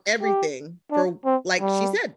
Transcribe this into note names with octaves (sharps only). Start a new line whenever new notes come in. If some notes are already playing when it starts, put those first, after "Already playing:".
G4
D4
C4
G3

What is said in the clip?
everything for like she said